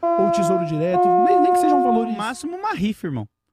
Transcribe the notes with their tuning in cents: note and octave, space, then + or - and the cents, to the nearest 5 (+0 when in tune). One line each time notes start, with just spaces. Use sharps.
F4 -45
F4 +45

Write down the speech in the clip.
ou tesouro direto, nem, nem que seja um valor, No máximo uma rifa, irmão.